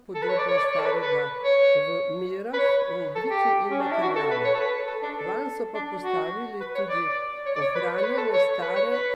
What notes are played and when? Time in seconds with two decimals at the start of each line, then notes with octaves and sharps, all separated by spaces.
0.15 A4
0.22 B4
0.28 C#5
0.38 D5
0.48 C#5
0.57 D5
0.71 C#5
0.79 A4
0.85 B4
1.01 B4
1.44 C#5
2.53 B4
2.58 C#5
3.15 A4
3.30 G4
3.70 C#4
3.81 D4
3.91 E4
4.02 F#4
4.16 A4
4.31 B4
4.44 C#5
4.54 A4
4.59 B4
4.87 A4
5.02 D4
5.16 A4
5.74 D4
6.02 F#4
6.60 B4
6.75 C#5
6.89 D5
7.08 D5
7.46 C#5
7.56 D5
7.60 C#5
7.75 B4
7.98 C#5
8.03 B4
8.17 A4
8.33 C#5
8.62 B4
8.76 C#5
8.90 B4